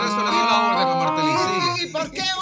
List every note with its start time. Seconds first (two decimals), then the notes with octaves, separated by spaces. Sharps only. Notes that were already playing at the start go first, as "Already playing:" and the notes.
Already playing: G#3
0.29 A#3
0.75 C4
1.05 D#4
1.36 F#4
1.59 F4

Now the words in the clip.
Y por eso le dio la orden a Martelín. ¿Y, por qué, hombre?